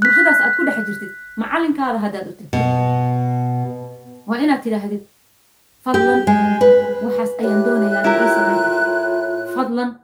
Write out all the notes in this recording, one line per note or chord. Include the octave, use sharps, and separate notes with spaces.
F#6 B6
B2
G4
G#3
B4
A2 G4 F#6
E4 F4 G4 A#4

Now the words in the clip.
bulshadaas aad ku dhex jirtid. Macalinkaada haddaad u tagtid. Waa inaad tidhaahdid fadlan waxaas ayaan doonayaa ma ii samayn kartaa fadlan